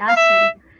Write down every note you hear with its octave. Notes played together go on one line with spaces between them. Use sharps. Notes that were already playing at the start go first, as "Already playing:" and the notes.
F5
E5